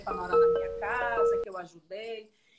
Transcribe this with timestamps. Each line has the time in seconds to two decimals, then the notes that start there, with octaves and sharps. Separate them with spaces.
0.11 A4
0.33 A#4
0.56 C#5
1.01 C#5
1.17 A#4